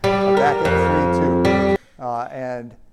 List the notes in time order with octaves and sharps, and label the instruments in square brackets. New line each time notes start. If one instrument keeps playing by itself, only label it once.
[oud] G3
A#4
F2
G3